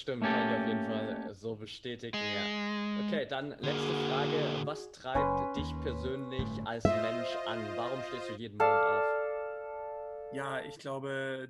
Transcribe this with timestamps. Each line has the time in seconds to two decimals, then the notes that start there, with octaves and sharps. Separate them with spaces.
0.22 A3 A#3 C#4 G4 A4
2.14 G#3
3.63 D3 A#3 F#4 G#4
5.15 F#1 C#4 B4 C6
5.57 D#2 A#3
6.39 G1 A2 A3
6.85 F4 C5 D#5 E5
8.60 A4 D5 F5 A5